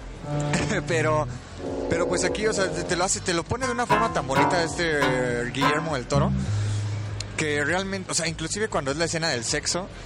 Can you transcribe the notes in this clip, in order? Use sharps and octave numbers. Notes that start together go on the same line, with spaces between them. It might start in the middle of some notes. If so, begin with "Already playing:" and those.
D3
B2
F2 B2 C#4 F4 A4 B4
F2 D#3
C4
E3 B3 C4 E4 F4
C#3 F#3 A3 A#3 D4 D#4
B2 D3 C#5 F#5 G5 A#5
B3 C4 D4 E4
D2 C#3 G3
G#2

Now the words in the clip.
pero pero pues aquí o sea te lo hace te lo pone de una forma tan bonita este Guillermo del Toro que realmente o sea inclusive cuando es la escena del sexo